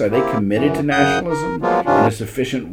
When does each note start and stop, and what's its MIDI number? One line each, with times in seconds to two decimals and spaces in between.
0.12 0.38 58
0.12 0.38 60
0.12 0.38 64
0.12 0.38 67
0.54 0.80 42
0.54 0.80 52
0.91 1.19 42
0.91 1.19 49
0.91 1.19 78
0.91 1.19 87
0.91 1.19 91
1.30 1.56 70
1.62 1.80 53
1.62 1.80 54
1.62 1.80 56
1.62 1.80 58
1.62 1.80 59
1.62 1.80 65
1.86 2.07 43
1.86 2.07 48
1.86 2.07 51
1.86 2.07 61
1.86 2.07 62
1.86 2.07 65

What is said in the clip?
Are they committed to nationalism in a sufficient